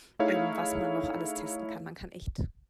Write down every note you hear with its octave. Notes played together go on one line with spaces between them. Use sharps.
A3 D#4 E4 G#4 C#5 F5